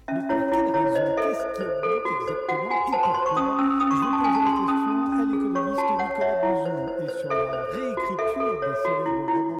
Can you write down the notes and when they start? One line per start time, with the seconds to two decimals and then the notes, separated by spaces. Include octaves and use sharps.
0.08 C#4 E5
0.29 E4 C#5
0.52 E4
0.74 E4 C#5
0.95 C5 D#5
1.17 A4 E5
1.40 C5
1.61 C5
1.83 A4
2.05 F#4
2.28 C5
2.49 F#4 F#5
2.70 F#4 G#5
2.92 C5 A5
3.03 C6
3.14 C5 C6
3.26 C#6
3.37 C#4 D#6
3.59 C#4 E6
3.80 C#4 D#6
3.91 C#6
4.02 C#4 C6
4.13 A5
4.24 C#4 G#5
4.35 A5
4.45 G#4 C6
4.57 C6
4.68 C#4 D#6
4.90 C#4
5.12 C#4
5.33 G#4
5.55 C#5 C#6
5.78 F#4 A5
5.99 C#5 F#5
6.21 C#5 E5
6.43 E4
6.65 C5
6.88 C5
7.08 C5
7.30 A4 E5
7.53 C5
7.75 C5
7.97 F#4
8.18 A4 E5
8.40 A4
8.62 C#5
8.85 F#4
9.06 E4
9.28 E4